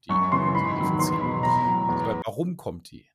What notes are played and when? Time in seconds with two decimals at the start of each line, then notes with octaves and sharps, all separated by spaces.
0.09 F#2 C#6
0.32 C#3 E3 C6
0.54 G#2 B5
0.76 D#3 F#3
0.99 E2 C6
1.21 B2 B5
1.25 F#3
1.43 A2 A#5
1.66 F#3
1.89 E2